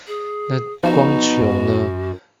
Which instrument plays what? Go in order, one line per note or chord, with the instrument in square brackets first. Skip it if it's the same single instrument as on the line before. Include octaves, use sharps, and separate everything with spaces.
[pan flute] G#4
[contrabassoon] B2 [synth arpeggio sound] F3 [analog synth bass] D#4 [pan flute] F#4
[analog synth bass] F#2